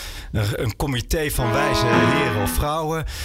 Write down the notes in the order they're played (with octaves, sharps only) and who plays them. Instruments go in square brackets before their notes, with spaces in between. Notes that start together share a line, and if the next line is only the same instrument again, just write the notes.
[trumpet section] G#3 [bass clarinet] E4
[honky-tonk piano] E2 F3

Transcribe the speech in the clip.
een, een comité van wijze heren of vrouwen.